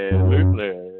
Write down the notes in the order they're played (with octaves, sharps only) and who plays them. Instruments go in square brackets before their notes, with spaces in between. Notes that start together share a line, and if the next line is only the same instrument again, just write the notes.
[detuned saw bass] F#2